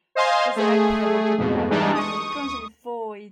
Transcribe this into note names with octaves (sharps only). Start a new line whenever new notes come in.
C5 D#5 F5 G#5 C6
A3 G#4
F2 G#2 B2
E3 G3 G#3 D4 D#4
C#6 D#6